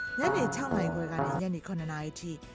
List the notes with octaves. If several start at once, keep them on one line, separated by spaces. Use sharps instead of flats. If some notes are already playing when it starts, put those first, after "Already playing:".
Already playing: F#6
C#3 F#3
E2
C#3 F#3